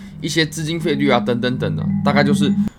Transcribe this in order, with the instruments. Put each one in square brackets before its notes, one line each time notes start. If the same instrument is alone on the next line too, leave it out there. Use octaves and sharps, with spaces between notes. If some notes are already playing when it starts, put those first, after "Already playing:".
Already playing: [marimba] G3
F2 D#3
G#3
G2 D#3
G3
G#3
G3
G#3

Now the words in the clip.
一些资金费率啊等等等的，大概就是